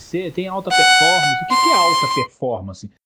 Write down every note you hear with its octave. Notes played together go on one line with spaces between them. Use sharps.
F#5
C6